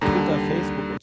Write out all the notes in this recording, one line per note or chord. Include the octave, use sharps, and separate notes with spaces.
D#2 D3 G3 A#5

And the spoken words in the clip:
Twitter, Facebook und